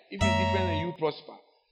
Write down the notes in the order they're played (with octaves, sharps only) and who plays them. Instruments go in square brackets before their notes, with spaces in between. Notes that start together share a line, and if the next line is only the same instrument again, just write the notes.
[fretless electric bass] F#2 G#3 A#3 [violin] C#5 A#5 [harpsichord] E5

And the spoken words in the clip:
If it's different and you prosper,